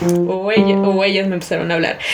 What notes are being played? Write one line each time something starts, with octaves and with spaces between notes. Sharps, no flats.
F3
G3